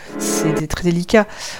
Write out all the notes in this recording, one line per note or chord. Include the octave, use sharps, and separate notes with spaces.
D3 F3 G#3 C#4 E4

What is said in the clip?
C'est très délicat.